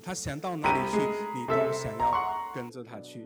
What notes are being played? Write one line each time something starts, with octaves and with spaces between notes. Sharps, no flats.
C2 G4 A#5 B5 D#7
G#3
C3 A4 E5
A#5
F#5 C6 C#6